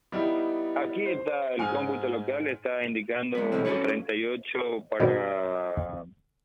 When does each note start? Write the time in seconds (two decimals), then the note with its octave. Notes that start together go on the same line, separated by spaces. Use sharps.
0.12 G3 B3 D#4 E4 G4
1.06 C5
1.59 G#2 G#5 F6
3.35 G#3 B3
3.52 B2 D#3 E3 G3 G#3 C4
3.65 C#4 F#4 A4 B4 C#5
5.00 G2 B2 D#3 G3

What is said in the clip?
Aquí está el cómputo local, está indicando 38 para